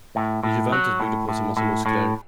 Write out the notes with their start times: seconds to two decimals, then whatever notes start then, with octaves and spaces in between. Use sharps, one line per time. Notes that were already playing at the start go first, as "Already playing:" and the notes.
0.16 A2
0.43 A2
0.72 F#3
1.00 A2
1.29 A2
1.57 A2
1.86 A2